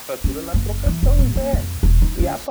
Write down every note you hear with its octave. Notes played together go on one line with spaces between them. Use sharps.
C#4
F#1
E3
F1
A2
A#3
F2
E1
D#4
F4